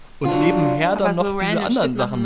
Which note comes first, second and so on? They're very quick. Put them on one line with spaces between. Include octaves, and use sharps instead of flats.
F4 D4 F#3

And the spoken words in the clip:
und nebenher Aber dann so noch diese anderen Shit Sachen machen, ne?